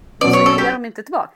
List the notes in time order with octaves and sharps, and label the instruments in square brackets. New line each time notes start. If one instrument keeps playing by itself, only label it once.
[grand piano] B2 F#3 C#4 [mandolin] D5
[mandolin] C#5
A4
G4